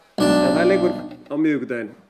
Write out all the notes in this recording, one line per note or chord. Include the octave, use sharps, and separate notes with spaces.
B1 D4 A5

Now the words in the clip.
en það er leikur á miðvikudaginn